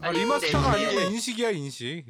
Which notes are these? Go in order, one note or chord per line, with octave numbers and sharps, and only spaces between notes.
A#4
D2 C#3
D#5
C#5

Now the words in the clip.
아, 아니, remaster가 근데 아니고 이게- 이식이야 이식.